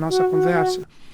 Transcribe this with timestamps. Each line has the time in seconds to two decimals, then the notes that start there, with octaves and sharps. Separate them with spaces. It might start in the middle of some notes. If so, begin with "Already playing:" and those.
0.10 F#4
0.32 F#4
0.54 F#4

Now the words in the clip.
nossa conversa.